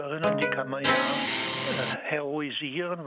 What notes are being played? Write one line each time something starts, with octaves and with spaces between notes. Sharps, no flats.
C#3 G#3
B4
D#2 C4 C#4 E4 C5
A2 C3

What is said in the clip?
erinnern. Die kann man ja äh, heroisieren,